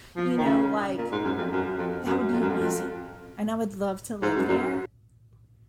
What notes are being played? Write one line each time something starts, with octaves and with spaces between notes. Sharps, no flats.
F3
D#3
C#3
A#2
G#2
F#2
F2
F#2
F2
F#2
F2
F#2
F2
F2
G#2
F#2
F#2